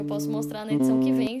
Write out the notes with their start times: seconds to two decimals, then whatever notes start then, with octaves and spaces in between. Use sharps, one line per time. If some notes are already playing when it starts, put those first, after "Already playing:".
Already playing: D3
0.70 D3
0.79 C3